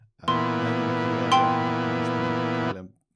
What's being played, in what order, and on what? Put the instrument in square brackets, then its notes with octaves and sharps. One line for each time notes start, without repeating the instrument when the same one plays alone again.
[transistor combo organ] A#2 E3 B3 [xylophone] C6
[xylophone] G5 C6